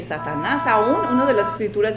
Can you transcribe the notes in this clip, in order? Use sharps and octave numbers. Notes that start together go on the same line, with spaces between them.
E4